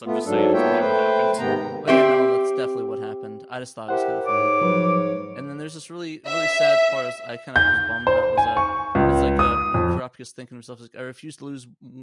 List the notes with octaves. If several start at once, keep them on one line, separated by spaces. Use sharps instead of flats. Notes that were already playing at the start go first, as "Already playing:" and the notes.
A3 B3 F4
G#2 F#3 D4 A4
A#3 B3 F4 C#5 E5 G5
A3 B4 C5 G5
G#2 C3 D#3 B3 G5 A#5
C4 G4 E5
E4 G4 A#4 C5 F#5
G#2 C#5 D6
F3 F#3 B4
E5
G6
C5
G#5
C#6
C#2
D#6
F2